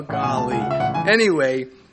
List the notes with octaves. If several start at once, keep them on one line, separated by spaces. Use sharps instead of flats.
A1 F#5
B2 G#5
C#2 A5
C#2 G#5
F#5
C#2 E5
A1 F#5
E3 G#5